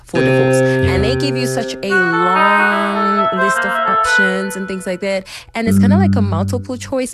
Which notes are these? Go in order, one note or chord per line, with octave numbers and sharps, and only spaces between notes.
C3
F#4
A4
D#4
F#4
E4
A4
E5
C5
A#3
E5
A4
B4
G2